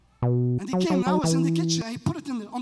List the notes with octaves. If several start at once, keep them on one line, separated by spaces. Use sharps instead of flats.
B2
F#3
F#3
F#3
E3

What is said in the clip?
And he came and I was in the kitchen and he put it the, on